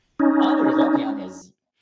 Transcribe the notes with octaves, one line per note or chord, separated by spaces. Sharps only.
C#4 D#4